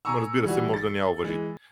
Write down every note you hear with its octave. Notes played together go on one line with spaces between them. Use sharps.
G#5 A#5 C#6 E6
E3 G3 F#4
A6
E3 G#3